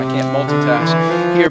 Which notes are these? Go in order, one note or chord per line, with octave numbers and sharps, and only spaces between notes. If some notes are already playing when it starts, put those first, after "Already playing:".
Already playing: C3
D3
E3
F3